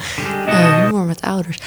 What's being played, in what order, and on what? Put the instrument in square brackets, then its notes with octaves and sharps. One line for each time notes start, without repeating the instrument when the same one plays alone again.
[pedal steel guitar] D3 G3 G#3
[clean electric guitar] B2 D#4 F#5 [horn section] D#5 [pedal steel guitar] A5